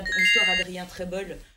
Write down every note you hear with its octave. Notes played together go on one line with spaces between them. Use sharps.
A#6
G#6
C7
F7